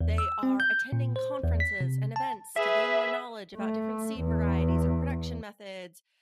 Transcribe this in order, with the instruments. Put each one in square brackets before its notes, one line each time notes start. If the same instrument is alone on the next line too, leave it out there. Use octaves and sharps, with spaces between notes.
[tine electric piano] E2
E6
C4
G6
A#2
C5
E2
B6
C3
A5
[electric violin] G#4 B4 [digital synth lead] E5
[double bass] A3
E2